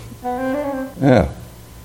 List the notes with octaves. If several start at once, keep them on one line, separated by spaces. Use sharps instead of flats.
B3
C4
D4
C#4
C4